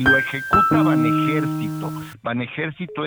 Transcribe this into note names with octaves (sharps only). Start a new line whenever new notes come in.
G6
E6
D#3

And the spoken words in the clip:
lo ejecuta Banejército. Banejército